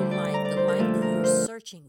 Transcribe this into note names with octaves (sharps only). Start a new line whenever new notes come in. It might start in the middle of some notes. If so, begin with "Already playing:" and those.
Already playing: D2 D3 G3 C5
D5
A#5
D5
C5
A#4
A#2 F3 A3 A4
A#4
C5